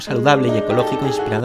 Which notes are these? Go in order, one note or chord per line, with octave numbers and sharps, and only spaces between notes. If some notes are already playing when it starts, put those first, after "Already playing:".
G#3
D4
D#4
G4
A4
A4
G#4
F#4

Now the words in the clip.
saludable y ecológico inspirado